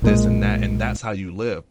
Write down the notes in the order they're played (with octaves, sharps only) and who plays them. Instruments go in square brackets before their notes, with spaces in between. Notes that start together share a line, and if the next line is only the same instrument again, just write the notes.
[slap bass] B1 A#2 G#3